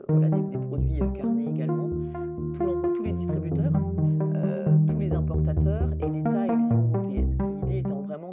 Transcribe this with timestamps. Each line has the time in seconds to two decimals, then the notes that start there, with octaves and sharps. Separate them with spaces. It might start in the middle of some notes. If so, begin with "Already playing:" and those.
0.09 D#3
0.32 G3
0.55 C3
0.78 C2
1.01 G3
1.24 A#3
1.46 D#3
1.69 F4
1.92 D#2
2.14 F4
2.37 D#2
2.60 F4
2.84 F4
3.06 F2
3.29 D#3
3.52 F2
3.75 G3
3.98 D#3
4.20 G3
4.43 G3
4.66 D#3
4.89 D#2
5.11 D#2
5.34 D#2
5.57 D#2
5.80 D#2
6.02 D#3
6.25 A#3
6.49 A#3
6.71 A#2
6.94 G3
7.17 C2
7.40 G3
7.62 C2
7.85 G3